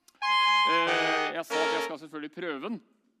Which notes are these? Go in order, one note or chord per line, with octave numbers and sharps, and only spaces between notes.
G#5 C6
D#3 G4 G#4 D#5 F#5
A#3 C#4 A4 A#4